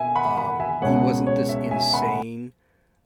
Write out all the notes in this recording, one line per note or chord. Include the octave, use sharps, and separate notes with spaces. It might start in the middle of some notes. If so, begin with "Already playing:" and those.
Already playing: B2 E5 G#5
F#5 B5
F#5 B5
E5 G#5
C#2 B2 G#3 C#5 F#5
C#5
E5
E5 G#5
F#5 B5